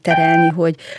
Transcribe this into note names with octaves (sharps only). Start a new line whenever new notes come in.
G5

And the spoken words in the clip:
terelni, hogy,